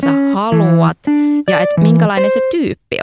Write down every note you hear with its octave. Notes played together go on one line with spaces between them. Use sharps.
C#4
E3
D4
D5
E3
C5